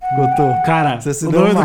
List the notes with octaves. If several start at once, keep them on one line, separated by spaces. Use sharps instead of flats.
F#5
G5
F#5